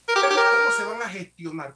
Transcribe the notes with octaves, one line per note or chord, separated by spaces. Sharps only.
A#4
G4
C#5
G4
A#4